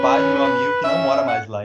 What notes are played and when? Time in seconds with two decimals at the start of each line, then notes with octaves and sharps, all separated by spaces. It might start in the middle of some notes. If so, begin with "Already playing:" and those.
Already playing: C#4 B4
0.35 B4
0.84 C#4 E5
1.28 F#5